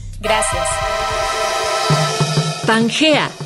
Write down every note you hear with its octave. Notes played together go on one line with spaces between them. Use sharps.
D#5 E5 G5 B5 C6